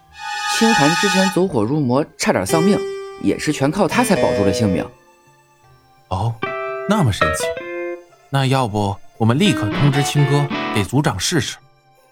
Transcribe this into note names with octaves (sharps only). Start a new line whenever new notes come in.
G#5 A5 D#6 F#6 A6 A#6
G4
A3
B2
G4 E5
A#4 C#5 D#5 E6
B4 E5
F4 C5
D#4
F3 F#3 G#3 B3 D4 E4
F4 A4 F#5
F4 A4
A3 B3 D4 E4 F#4